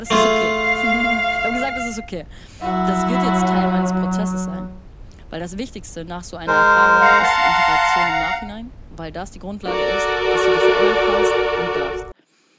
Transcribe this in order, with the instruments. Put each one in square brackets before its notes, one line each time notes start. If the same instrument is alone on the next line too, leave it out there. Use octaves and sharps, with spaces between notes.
[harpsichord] A3 F4 G#4 [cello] F5
[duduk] F#3 [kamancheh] E4 F#4
[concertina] G#3 A#4 C5
[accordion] F5 F#5 A#5
[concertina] A5 C6
[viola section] F#4 A4 A#4 D5